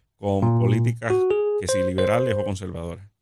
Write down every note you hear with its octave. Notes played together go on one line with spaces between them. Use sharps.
A#2
F#4
G#4
C5
C5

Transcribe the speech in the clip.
con políticas que si liberales o conservadoras.